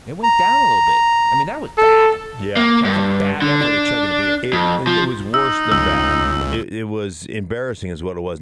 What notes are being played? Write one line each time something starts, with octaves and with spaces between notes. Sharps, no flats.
A#5
A4
A#3
G2
D3
D4
F2
F3
D#4 E6
C#2 E6